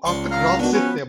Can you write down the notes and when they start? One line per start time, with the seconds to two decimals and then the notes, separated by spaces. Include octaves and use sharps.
0.05 C#2 D5 C6 C#6
0.31 F5 A#5 F6
0.59 B2 D#3 B3 D4 F#4
0.74 F3 C#4 B4